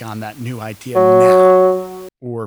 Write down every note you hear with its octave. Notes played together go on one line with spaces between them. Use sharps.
F#3